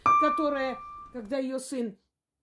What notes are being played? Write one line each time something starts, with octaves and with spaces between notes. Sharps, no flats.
D6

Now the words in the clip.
которая, когда ее сын,